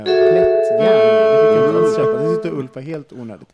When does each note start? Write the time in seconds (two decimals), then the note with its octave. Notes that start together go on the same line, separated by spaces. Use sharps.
0.06 F#4 G#4 A4 E5
0.80 A3